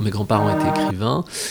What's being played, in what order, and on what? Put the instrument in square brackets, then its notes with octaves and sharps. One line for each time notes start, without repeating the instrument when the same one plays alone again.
[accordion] D#3 G3 D#4